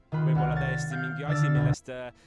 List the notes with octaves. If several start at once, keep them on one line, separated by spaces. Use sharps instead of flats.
D#3 F4 B4 B5
C2 F#5 F6
C#5 A6
F5 F6 G6
D3 D5 E6 F6 A6
G1 C2 B2